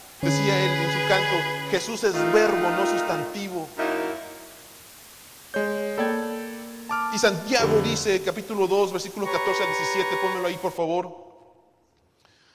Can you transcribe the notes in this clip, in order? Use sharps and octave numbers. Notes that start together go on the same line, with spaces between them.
D3 C#4 G#4 B4 C#5
D#3 A3 D#4 F4
F#2 F#3 A#3 D#4 E4
G#3 C#5 G6
A#3 A4 D5 G5 B5 G#6
A5 D6 F6
F2 D3 G4
G4 B4 C#5 A#5 C#6